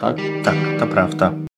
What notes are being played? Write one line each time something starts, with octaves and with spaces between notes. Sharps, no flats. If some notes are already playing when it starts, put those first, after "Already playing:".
Already playing: D#3 G#3 C4
G3
D#3 F#3 G3 B3 D#4 F#4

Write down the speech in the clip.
Tak, tak to prawda.